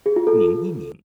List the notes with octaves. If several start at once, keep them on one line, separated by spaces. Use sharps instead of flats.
G#4
F4
A4